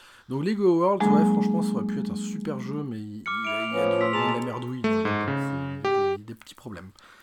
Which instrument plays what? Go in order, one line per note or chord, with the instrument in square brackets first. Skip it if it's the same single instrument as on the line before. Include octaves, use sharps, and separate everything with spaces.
[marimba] F#3 G#3 A#3 D4 G#4
[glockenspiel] D6 F6 C#7
[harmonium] E4 [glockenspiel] D7 F7
[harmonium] F3 B3 C#4
[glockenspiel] C6 E6 B6
[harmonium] B2 G#4 A5 [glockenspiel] A#5 C6 F7
[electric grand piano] A3
G#2
C#3
G4